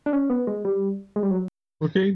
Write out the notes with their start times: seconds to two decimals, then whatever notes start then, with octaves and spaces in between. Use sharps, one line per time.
0.06 D4
0.13 C#4
0.30 B3
0.47 G#3
0.65 G3
1.16 G#3
1.23 G3
1.31 F#3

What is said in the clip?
Окей.